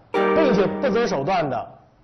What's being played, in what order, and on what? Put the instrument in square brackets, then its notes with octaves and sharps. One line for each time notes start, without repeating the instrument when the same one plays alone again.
[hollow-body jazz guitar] G3 D#4 G4 A#4